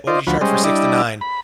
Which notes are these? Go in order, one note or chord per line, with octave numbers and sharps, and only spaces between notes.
F4 C5 D5 D#5
D2 F3 F#4 B5
G3 G#3 C#4 C5 D#5
G3 D4 E4 D5 D#5
B5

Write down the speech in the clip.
What would you charge for six to nine